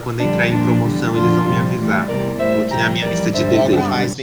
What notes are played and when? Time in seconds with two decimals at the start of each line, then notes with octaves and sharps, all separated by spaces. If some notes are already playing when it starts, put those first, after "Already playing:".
0.20 F2 D3 G3 D4
0.51 A#2 F3 D4
0.83 E2 D3 G3
1.14 F2 D3 F3 D4 F4
1.45 F2 C3 G3
1.77 A2 E3 G3
2.08 E2 C3 E3 G3 A#4 D5
2.39 A2 G3 C5 E5
2.70 F2 C3 G3 G5 A#5
3.02 F2 E3 G3 A#4 D5
3.33 G2 D3 G3 C5 E5
3.65 G2 D3 G3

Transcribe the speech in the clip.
Quando entrar em promoção, eles vão me avisar. Coloquei na minha lista de Logo desejos. mais aqui.